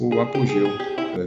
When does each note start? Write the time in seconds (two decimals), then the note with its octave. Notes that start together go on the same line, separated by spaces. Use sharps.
0.12 G#4
0.35 G4
0.49 G#4
0.65 G#4
0.80 G4
0.98 E4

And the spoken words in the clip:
ou o apogeu. Ela